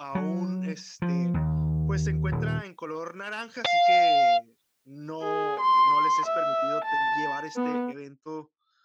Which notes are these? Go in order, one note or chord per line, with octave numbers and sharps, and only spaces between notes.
F#3
F3
D#2
D#1
F5
G#4
C6
E5
A5
B3